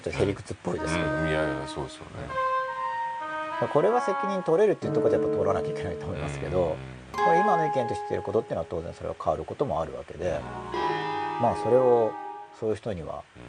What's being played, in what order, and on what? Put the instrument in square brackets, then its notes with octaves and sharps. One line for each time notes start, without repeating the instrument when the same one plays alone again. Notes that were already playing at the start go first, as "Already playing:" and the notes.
[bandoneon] D#4
[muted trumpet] C5
A#5
D#4
E4
C#4
[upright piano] D3 A3 D4 D#4
[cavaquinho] G#4 C6
[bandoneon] G#3 F#4 [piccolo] A#5
[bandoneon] D#4 G4 [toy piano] F4 [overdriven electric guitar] G#4 B5 [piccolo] G#5